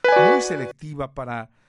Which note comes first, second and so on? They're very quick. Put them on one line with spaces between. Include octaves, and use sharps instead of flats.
B4 G#5 D5 F#4